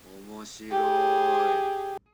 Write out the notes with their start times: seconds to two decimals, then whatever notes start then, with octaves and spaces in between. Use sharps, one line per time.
0.71 G4 G#4